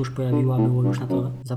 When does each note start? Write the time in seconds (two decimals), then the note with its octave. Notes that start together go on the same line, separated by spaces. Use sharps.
0.32 D3
0.57 A2
0.84 G2
1.10 F#2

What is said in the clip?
już pojawiła, było już na to za